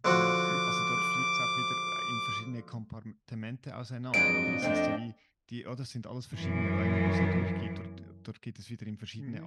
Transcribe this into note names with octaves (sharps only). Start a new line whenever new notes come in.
D3 F3 F#4 D6
F2 F#3 G#3 D4 B4 D#5 D7
F2 A3 C4 D4 D#5 G5
F#2 E3